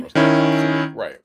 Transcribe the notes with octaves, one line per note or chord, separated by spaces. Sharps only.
D#3 C#4 E4